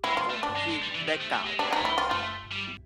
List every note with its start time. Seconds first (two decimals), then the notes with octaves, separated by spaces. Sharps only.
0.04 G#3 E4
0.17 F4
0.30 A3
0.43 D4
0.56 G#3
0.69 G#3
0.82 G3
0.95 E3
1.08 D#3
1.21 A3
1.33 A3
1.46 G#3
1.59 A3 D4
1.67 G#3
1.73 A3 D#4
1.85 E4
1.98 F4
2.11 A3 F4
2.52 G3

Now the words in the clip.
วงที่ได้กล่าวจาก